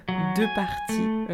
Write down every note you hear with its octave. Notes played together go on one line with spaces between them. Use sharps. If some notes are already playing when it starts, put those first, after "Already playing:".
F#3
G#5
A3